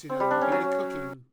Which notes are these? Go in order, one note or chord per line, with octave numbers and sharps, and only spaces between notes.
C4
G3
D4
C#4
F#3